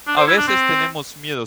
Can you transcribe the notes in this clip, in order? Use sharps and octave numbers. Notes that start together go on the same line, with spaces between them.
D4
C5
E4
D4
C4